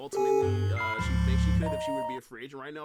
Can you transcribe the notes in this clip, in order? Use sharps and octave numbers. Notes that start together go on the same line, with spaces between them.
G4 A4 G#5
G2
B5 F6 C7
C#2 G#2 F3
D#5 A#5